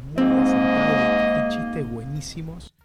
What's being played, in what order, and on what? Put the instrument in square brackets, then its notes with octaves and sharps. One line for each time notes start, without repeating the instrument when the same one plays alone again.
[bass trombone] G#2 [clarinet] A#3 [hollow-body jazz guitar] C4 [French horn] D#5